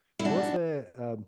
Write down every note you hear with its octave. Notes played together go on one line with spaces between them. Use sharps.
E4
F#2 D4 F#4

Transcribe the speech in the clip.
posve,